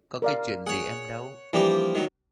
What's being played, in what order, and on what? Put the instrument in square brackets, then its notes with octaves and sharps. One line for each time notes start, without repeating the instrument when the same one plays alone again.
[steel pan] A#4 D5 F5
[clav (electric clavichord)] G#4 [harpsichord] C#5 F#5
[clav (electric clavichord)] E3 G3 D4 [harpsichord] F3 A#3 G4
[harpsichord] D#3 F#3